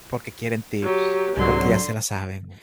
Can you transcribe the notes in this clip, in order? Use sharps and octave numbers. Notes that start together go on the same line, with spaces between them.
F#3 G4
C2 G#2 D3 F#3 C6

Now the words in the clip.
Porque quieren tips, porque ya se la saben.